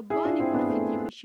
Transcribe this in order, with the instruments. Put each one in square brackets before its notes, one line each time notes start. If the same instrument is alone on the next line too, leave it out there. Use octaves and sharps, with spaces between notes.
[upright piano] E4 G#4
D4 F4
C4 E4
B3 D4
A3 C4